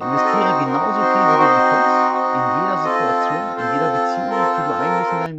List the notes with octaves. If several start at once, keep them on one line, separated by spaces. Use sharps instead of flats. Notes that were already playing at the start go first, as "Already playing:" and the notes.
Already playing: C4 D#4 F#4
D#5
A4
A#4
C5
C4 D#4 F#4 A#4
C5
A#4
C4 D#4 F#4 C5
C4 D#4 F#4
C4 F4 A4 D#5
D#5
C4 F4 A4 C5
A4
C4 F4 A4 A#4
C5
A#4
C4 F4 A4